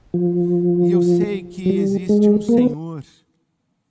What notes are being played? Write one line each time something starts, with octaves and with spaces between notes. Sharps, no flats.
F3
F#3
G3
G#3
A#3
B3